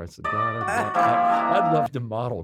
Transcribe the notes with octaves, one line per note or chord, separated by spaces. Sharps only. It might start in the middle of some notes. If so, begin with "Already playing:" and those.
D5 D#5
F#4
F3 G3 A#3 E4
D4 D#5 A#5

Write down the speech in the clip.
I said, God, I'd, lo- I, I'd love to model.